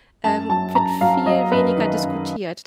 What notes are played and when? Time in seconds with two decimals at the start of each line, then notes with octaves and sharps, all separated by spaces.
0.24 F#2 A5
0.49 F#3 A5
0.75 F#2 A#5
1.01 F#3 F5
1.26 F#3 D#5
1.52 F#2 B4
1.77 D#3
2.02 F#2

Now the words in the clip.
ähm, wird viel weniger diskutiert.